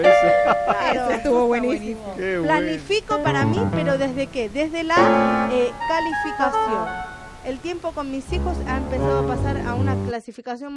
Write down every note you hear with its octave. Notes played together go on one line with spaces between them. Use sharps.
D5 F5
D4
C#3
A2
G2
E3
A#2 A3 C4 C#4 C#5 D5
A#5
A#5
G#5
G#4
C#4
A4
A3
F#5
C#2
D2
C#3
G1
G2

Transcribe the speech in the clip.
eso. Claro. Eso estuvo buenísimo. Qué bueno. Planifico para mí, pero ¿desde qué? Desde la eh, calificación. El tiempo con mis hijos ha empezado a pasar a una clasificación